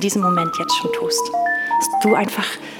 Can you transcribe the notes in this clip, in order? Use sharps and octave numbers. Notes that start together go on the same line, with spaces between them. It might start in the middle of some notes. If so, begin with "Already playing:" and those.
D#6
E6
D#6
B5
A#4
A#4
B5
F5
A6
A#5
G5
C7